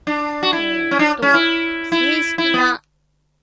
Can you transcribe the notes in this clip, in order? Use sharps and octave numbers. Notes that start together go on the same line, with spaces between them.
D4
F#4
E4
C#4
D4
C#4
E4
E4
E4
B3